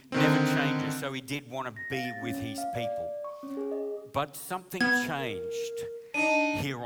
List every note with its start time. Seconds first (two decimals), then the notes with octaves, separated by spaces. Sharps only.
0.12 D3 D#3 C4
1.76 A#6
1.93 F5
2.05 A6
2.22 C#4
2.58 F5
2.75 D5
3.24 C#6
3.43 C#4
3.57 G#4
3.72 D#5
4.81 B3 F6 G#6
5.18 A#4
6.14 D4 D#4 A5 D#7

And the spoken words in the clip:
never changes. So He did want to be with His people. But something changed here